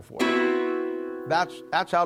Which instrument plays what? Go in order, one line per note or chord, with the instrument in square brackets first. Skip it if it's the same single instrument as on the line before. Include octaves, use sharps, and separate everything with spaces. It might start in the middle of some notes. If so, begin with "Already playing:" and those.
[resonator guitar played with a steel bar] B3 C4 E4 F#4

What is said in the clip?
for you. That's, that's how